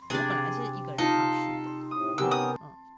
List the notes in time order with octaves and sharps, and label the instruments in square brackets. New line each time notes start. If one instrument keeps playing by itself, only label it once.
[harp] C3 [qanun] D4 D5 [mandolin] G#4
[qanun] D#4 F4 [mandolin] A4 [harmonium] F5
[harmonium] A2 C3 [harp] D#6
[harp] C3 G4 [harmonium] B3 C#4 A#4 [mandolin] E6
[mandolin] D#6